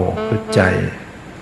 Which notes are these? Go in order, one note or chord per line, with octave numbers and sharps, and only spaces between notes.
A3
A3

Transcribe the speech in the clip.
คือใจ